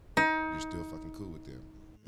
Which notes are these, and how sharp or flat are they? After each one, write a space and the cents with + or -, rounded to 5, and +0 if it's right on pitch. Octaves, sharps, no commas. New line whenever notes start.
D#4 +25